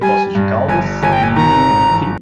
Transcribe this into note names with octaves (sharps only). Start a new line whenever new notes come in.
G3 G#5
G2
G1 G#5
G1 G#5
G5
G#5
D#3 A#5
G#2